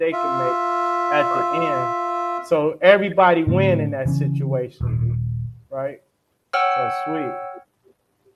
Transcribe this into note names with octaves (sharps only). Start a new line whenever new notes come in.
F4 E5
A2 D3 A3 C4
C#3 E3 C#4
D#1
C#5 F#5 G5 E6 F6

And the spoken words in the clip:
they can make at the end. So everybody win in that situation, Mhm. right? So sweet.